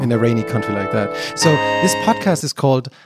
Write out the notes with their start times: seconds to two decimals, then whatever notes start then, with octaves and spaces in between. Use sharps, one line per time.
0.12 D3 E3 A4
1.42 G#2 C#4 D#4 C5 A#5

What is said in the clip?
in a rainy country like that. So this podcast is called